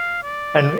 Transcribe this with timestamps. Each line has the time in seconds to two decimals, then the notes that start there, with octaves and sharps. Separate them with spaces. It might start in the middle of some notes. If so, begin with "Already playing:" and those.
Already playing: F5
0.23 D5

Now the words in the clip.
and